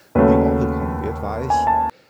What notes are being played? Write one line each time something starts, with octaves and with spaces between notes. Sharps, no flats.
D#2 C#3 F#3 A3 B4
G#5
A5